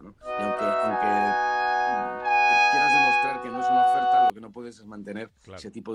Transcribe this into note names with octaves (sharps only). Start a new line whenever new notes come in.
B3 D#4 F#4 D#5
E5
G#5
G#5
B3 F#4
F#5